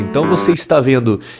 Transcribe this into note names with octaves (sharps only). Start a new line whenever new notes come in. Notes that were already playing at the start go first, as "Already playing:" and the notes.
Already playing: F#3 A3
G2